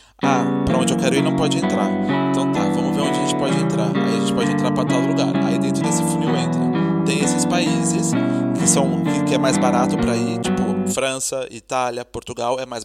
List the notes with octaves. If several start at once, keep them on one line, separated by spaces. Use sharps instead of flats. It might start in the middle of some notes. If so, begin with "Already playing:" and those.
C#3 G3 B3
F#2 E3 A#3
C#3 F#3 A#3 C#4 E4
G2 F#3 B3 E4
C#3 F#3 C#4 E4
G2 E3 B3 D4
D3 F#3 B3 E4
C#3 E3 G3 C#4
C#3 G3 A#3
G2 D3 A#3
C#3 F#3 C#4 E4
F#2 C#3 G3 C#4 E4
F#2 E3 A#3 D4
E2 B2 F#3 B3
F#2 E3 G3
F#2 E3 B3 D4
F#2 E3 A#3
B2 G3 C#4 E4
F#2 E3 A#3
F#2 D3 A#3 D4
G2 E3 G3 B3 D4
A#2 F#3 A#3
G2 F#3 B3